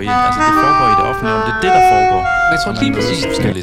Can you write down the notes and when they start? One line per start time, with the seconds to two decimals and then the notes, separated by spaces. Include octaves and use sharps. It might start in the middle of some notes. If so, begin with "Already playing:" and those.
0.06 B3
0.39 D#4
0.55 G4
1.20 A3
1.62 F#4
2.24 F5
2.82 C#4
2.96 G#4 B4
3.22 D#4 E4 A#4 C5
3.38 F2 C3 G#3 B3